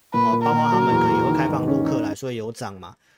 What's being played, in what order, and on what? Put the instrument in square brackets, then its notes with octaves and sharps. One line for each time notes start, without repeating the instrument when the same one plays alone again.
[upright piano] A#2 [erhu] B4
[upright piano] A#2
[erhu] A#4
[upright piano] A#2
F#3
E2
E2
D#3
G#2
C#4
D#4